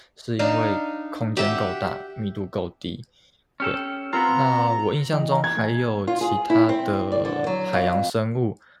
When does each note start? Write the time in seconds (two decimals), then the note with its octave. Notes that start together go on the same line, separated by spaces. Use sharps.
0.39 D4 D#4 F5
1.37 G4 E5 F#5
3.60 C#4 G4 A4
4.13 B3 C4 F4 A#5
5.13 E3 D#5 G5
5.32 A#5
5.44 G#6
5.57 A3 G#5
5.70 B2
6.07 F4
6.21 G#4
6.50 E4
6.69 C4
7.12 D5
7.25 D3
7.47 F#3
7.73 F2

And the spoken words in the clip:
是因为空间够大，密度够低。对，那我印象中还有其他的海洋生物，